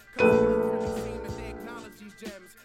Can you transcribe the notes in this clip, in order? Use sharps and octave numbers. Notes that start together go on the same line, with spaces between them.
A#1 A3 B4 D#7